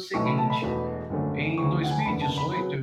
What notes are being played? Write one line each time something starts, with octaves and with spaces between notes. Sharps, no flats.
B1 A2 E3 A3 C#6
B5
A5
B5
E1 E2 B2 A3
G#1 F#2 D3 A3
D2 C#3 E3 C#6
F#5
G#5
A5
F#1 E2 D3 B5
A5
B5
C#3 F#3 B3 B5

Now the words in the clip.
seguinte: em 2018 eu